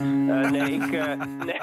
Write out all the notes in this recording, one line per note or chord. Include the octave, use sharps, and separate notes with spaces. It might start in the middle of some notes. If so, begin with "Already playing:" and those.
Already playing: C#3